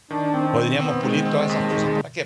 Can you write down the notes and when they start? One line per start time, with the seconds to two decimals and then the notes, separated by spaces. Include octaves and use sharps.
0.10 D#3 D4
0.34 D#3 C4
0.57 D#3
0.80 B3 C4
1.03 D#3 G#3
1.25 C4
1.49 D#2
1.72 D#3